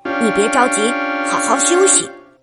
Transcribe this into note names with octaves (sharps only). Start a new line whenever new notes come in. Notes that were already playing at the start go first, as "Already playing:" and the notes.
C#4 D4 F4 G4